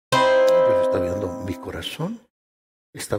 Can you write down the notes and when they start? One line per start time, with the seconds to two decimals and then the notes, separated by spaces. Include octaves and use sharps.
0.12 C4 D#4 E4 C5